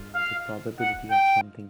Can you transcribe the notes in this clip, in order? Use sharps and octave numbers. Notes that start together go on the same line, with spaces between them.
F5
F#5
G5